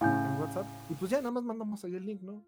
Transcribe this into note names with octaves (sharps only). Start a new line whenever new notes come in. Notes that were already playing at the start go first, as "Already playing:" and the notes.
A2 C#3 F5 G#5 G6